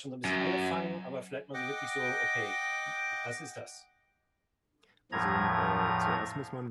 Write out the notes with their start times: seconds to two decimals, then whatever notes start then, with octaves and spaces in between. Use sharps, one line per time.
0.25 F#2
1.54 D#5 F#5 G5 D6
5.12 E2 A2 F3 A#5 G#6